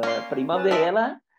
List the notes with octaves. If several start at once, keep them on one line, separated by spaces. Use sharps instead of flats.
A#3 C#4 D5 F5 C6
C#4 B4 A5
F3 B4 D#5 E5 A5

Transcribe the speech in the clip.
primavera